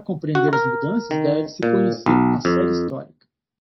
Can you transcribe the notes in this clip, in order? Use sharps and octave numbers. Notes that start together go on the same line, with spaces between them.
F#4
A#4
D#3
A#2
B1
F2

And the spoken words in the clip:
compreender as mudanças deve-se conhecer a série histórica,